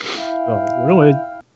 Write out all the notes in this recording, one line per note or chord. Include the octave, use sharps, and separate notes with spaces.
E4 F5 G5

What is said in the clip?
对吧？我认为